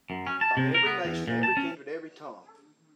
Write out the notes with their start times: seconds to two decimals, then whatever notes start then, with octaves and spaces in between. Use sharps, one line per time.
0.10 F#2
0.27 C#4
0.41 A5
0.57 C3
0.74 A#4
0.86 B3
1.05 E2
1.28 A#2
1.43 A5
1.57 C#4